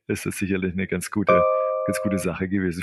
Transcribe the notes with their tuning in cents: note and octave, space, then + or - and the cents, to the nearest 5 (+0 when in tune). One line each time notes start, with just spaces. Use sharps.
C5 +0 D#5 +0 D6 +0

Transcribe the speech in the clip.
ist das sicherlich eine ganz gute, ganz gute Sache gewesen.